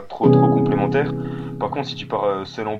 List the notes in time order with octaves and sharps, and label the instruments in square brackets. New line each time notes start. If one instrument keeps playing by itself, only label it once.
[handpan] C3 E3 G3 B3 C#4 G#4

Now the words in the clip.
trop trop complémentaire. Par contre, si tu pars euh, seul en